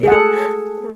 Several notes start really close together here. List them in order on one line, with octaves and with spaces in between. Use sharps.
G#4 F#5 A4